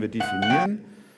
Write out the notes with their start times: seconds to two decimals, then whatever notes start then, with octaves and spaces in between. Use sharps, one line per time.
0.20 G#2 F#5
0.42 F#5
0.50 D#3 F#3 A#3 G5